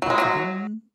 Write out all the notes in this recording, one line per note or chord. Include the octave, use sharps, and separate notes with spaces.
F#3
G#3
F#3